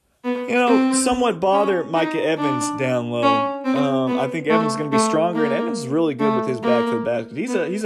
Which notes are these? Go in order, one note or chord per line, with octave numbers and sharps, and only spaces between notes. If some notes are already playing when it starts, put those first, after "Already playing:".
B3
C4
C#4
D#4
D4
C#4
C4
B3
A3
A3
A#3
A3
A#3
B3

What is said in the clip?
you know, somewhat bother Micah Evans down low. Um, I think Evans is going to be stronger, and Evans is really good with his back to the basket. He's a he's